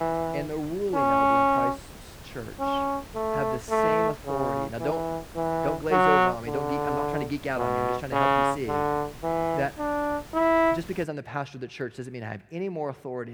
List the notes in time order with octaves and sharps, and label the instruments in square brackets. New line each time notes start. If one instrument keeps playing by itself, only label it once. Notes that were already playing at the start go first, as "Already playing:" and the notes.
Already playing: [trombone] E3
C#4
C#4
A3
A3
C#3
E3
E3
F#3
D3
B2
C#3
D3
E3
D4
E4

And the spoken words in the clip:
and the ruling elder in Christ's church have the same authority. Now, don't, don't glaze over on me. Don't geek, I'm not trying to geek out on you. I'm just trying to help you see that just because I'm the pastor of the church doesn't mean I have any more authority